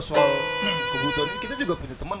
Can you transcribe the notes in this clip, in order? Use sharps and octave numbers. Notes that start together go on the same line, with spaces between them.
D#3 B4 C5 A5